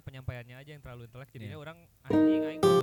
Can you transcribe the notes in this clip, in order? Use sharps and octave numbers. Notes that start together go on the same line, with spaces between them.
D#4 A#4
F3 G4